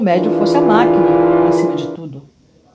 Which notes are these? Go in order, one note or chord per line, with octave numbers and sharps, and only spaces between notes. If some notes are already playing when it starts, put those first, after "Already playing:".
E3 D4 F4 G#4 A#4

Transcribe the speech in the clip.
médio fosse a máquina, acima de tudo.